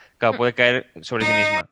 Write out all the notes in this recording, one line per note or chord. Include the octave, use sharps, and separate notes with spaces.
D#4